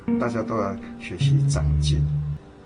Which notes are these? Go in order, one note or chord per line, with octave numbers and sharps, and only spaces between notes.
A#3
C#3
D2